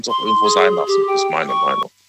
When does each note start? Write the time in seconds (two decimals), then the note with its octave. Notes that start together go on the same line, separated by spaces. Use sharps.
0.09 C6
0.43 G#4
0.87 G4
1.08 G5
1.48 C#6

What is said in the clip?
es auch irgendwo sein lassen, ist meine Meinung.